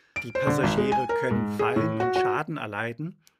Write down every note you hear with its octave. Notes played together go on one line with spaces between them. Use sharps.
D7
C5
D3
G#1
G#3
G#5
A#4
G#2
G#4
A2
F#4
F#4